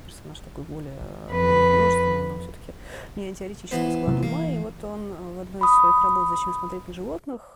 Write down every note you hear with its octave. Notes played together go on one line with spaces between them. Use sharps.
F2 B4
E3 B3 C5
C3 F#3 A3
E3 A#3
B5 D#6